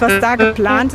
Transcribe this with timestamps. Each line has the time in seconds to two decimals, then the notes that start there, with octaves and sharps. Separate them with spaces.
0.08 G3
0.39 A3
0.69 C4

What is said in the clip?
was da geplant